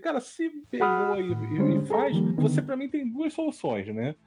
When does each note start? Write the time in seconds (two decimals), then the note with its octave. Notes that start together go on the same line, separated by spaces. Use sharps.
0.80 F#4 G#4 F#5 B5 D#6 F6
1.29 A2
1.58 D3 G3 G#3 C#4 D4 C5
1.90 G#4 A4 A#5
2.12 D#3 F3 G3 A#3
2.38 D3 D#3 B3